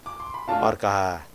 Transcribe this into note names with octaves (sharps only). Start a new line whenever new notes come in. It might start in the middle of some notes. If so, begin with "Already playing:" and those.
D6
C6
B5
B2 A3 D4 F4 F5 A5